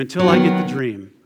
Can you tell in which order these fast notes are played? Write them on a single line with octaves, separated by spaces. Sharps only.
F#3 D#4 D#3 B3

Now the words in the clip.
Until I get the dream,